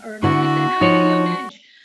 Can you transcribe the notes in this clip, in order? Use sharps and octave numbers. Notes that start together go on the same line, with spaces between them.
D3 E4 F#4
F3 D#4 C#5